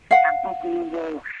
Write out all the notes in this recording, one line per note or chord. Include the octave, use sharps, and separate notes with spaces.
F5 F#5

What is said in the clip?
Tampoco hubo,